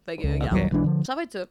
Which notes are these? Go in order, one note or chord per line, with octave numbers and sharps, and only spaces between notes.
C#2
A#1 D#2 F#3 G3
B1 E3 G#3 D4
D3 F3